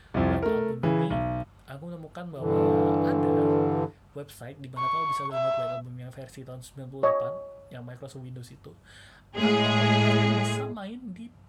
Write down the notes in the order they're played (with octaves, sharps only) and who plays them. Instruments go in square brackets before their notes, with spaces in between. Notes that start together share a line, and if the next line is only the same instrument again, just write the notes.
[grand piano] C2 F2
A3 A#4
C#3 E3
B1
[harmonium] G2 D3 E3
[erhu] C#6
E5
[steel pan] C#5 D#5
[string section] A2 G#3 G#4